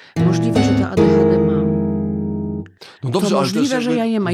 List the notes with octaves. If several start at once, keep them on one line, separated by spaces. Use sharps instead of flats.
A#2 E3
D2 G#2 B3 C4 C#5 F#5
F2 D#3 G#3 E4 G#4 A#4